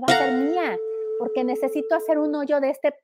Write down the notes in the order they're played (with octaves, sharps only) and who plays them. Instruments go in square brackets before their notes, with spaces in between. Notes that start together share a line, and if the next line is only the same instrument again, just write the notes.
[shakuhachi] A4 [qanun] F5 F#5 A#5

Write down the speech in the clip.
va a ser mía, porque necesito hacer un hoyo de este,